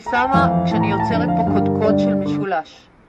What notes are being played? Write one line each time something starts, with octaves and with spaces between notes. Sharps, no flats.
A#5
A5
G5
F2 E3 F5
A2 E3 A5 A#5
A#5
A5
F2 D3
F5
G2 D3 F5
A#4
G2 D3 D5
D3